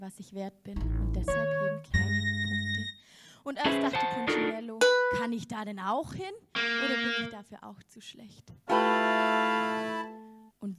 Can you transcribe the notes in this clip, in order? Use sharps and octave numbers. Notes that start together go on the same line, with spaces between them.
A1 D#4
D#3 A#3 C#5
G2 G#3 A#6
C#4 G#4 B4 C5 E5
C5 F#5 A5
D4 D#4 F4 F#4 A4 A#4
B4
A#3
A3 E4 F4 G4 B4 F5 A5 B5